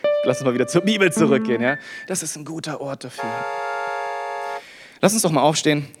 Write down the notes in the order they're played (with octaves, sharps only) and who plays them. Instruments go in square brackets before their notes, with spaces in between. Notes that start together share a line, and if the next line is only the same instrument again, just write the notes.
[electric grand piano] D5
A3
A6
[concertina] G#4 A#4 C#5 F5 A5